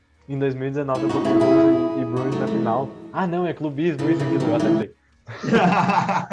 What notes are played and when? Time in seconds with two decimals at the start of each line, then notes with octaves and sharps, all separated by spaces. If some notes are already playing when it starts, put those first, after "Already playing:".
0.95 C#4 E4
1.09 D#4 F#4
1.25 E4 G#4
1.40 E4 G#4
2.16 D#4 F#4
2.32 F#3 A3
2.47 E3 G#3
3.99 C#3 E3
4.19 C#3 E3
4.40 D#3 F#3
4.60 E3 G#3